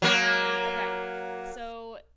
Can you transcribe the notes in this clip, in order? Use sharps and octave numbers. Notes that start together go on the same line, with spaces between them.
F#3 A#3